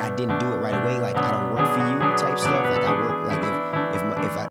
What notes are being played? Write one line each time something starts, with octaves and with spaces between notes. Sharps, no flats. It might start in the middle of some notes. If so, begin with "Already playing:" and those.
Already playing: B2 A3 D4
B2 A3 D4
B2 A3 D4
B2 F#3 B3 D4
B2 F#3 B3 D4 G#4
F#4
B2 F#3 B3 D4 G#4
B2 F#3 B3 D4 D5
C#5
B4
A4
E3 A3 D4 G#4
G#4
E3 A3 D4 E4
E4
D4
E3 A3 D4 E4
E4
E3 A3 D4